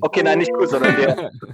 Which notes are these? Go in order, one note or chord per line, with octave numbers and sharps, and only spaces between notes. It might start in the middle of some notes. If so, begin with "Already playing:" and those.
G3 F4 G4
A#3 F4 B4
A3 D4 F#4 G4